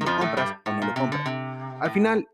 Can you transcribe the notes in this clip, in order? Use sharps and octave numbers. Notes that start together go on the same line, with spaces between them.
D#3
F2 F3
A2 A3
G2 G3
A2
A#2
C3
D3
C3
A2